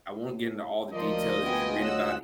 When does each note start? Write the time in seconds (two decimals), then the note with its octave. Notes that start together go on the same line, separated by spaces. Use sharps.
0.21 A2
0.92 D2 F3 F4 A#4 D5 D#5
1.42 A3 B3 G5 G#5
1.80 C#5 F#5 E6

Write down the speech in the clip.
I won't get into all the details. You can read about it.